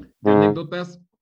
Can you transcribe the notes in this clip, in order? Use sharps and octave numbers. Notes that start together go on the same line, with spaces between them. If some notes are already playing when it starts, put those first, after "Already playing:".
G#2